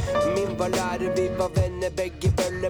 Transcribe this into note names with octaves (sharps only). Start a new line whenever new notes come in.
C#5
A2 D5
A2
A#3
F#3 C#5